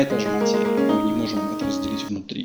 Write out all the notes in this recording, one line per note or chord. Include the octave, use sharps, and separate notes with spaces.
G#3
G#3
A#3
G#3
A#3
C#4
D#4
D#4
C#4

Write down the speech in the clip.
и та же материя. Мы не можем это разделить внутри